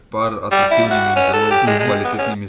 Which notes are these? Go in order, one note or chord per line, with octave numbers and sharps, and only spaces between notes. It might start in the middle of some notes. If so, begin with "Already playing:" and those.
G3
E4
F#4
C#4
A4
G4
G#3
G#3
B3
C#4